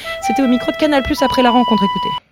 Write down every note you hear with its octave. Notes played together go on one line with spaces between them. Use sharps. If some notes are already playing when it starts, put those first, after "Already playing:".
E5
G5
E5
B5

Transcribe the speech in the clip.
C'était au micro de Canal Plus après la rencontre. Écoutez.